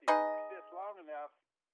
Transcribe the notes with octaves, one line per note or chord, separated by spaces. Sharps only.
D#4 G#4 B4 D#5